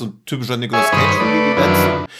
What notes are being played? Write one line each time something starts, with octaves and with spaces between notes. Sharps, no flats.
G#4 C#5 E5 G#5
G2 D#3 C5 C#5 B5 D#6
A3 B4 D5
F#2 D#3 F3 D4 E4 B4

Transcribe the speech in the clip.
so ein typischer Nicolas Cage Film wie die letzten,